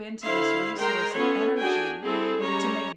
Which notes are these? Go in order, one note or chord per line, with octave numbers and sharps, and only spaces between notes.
D3 E4 C5 F5
G#3 A#4 G5 A#5 C6
B3 C#4 F4 A4 B4 C#5
D4 F#4 G#4 G5 G#5
G3 C4 E4 G#4 A4
G3 G#3 C#4 C#5 A#5